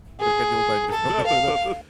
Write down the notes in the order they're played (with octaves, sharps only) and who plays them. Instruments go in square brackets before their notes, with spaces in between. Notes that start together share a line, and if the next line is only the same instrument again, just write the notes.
[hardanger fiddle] G#4
A4
F5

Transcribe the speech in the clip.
Крокодил Данди. Да, такой, да, да?